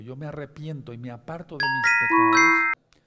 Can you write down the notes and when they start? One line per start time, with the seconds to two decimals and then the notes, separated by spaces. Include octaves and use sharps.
1.60 A#5 G#6
1.84 F6 A#6 B6 D#7
2.10 E4 B5 C#6
2.33 E6 G6 C7